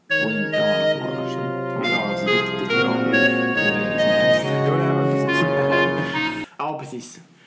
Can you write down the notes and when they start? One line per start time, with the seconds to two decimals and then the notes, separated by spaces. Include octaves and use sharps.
0.10 D#3 G#3 D#4 A#4 C#5
0.53 D#5
0.97 C3 F#3 C4 F4
1.83 C2 C3 F3 F5
2.27 G#4
2.69 A#2 G#3 C4 F#4 A#4
3.13 C#5
3.55 A#1 G#2 D#3 G#3 D#4 C#5
3.98 D#5
4.42 C#3 G#3 C#4 F#4
5.27 F#1 F#2 C#3 F4
5.71 F4
6.14 A#1 D#4